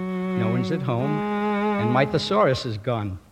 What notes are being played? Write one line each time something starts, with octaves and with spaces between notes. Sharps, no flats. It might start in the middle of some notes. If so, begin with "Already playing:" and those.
Already playing: F#3
G#3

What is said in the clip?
no one's at home, and my thesaurus is gone.